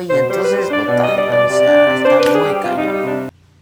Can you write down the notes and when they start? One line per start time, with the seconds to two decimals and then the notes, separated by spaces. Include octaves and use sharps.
0.10 B2 C5
0.30 G3 C5
0.44 G3 B4
0.59 C5
0.69 D4 D5
0.88 B2 D5
1.04 G3 D#5
1.18 D5
1.27 B2
1.33 D5
1.47 C3
1.66 D4
1.86 C3
2.05 D4 C5
2.20 B4
2.25 D4
2.35 G#4
2.45 G3
2.50 G4
2.64 C3 F4
2.78 G3 D#4
2.93 D#4
3.03 C3 D4